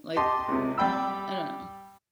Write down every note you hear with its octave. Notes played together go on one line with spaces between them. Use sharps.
G4 D#5 A5 C6 D6
C#2 C3
G3 D5 G5 B5 E6